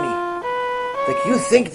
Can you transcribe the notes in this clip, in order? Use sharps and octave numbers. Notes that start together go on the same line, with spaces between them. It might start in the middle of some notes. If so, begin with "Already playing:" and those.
Already playing: F4
B4
C#5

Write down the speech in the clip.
me. Like, you think